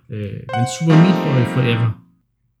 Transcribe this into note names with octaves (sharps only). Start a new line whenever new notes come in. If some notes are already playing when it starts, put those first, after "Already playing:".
C5 F#5
F3 G3 A3 A#3 C4 D#4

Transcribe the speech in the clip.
Øh, men Super Meat Boy Forever,